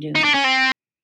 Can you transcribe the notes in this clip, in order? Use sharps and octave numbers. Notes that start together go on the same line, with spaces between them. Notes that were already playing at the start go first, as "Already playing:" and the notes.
D#4
D4
C#4
C4